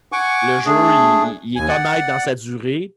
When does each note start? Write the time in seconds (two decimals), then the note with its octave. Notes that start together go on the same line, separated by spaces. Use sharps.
0.12 F#5 G#5 C#6 D6
0.66 A3 D4 G#4
1.56 D#2 G#5
1.68 D5 F#5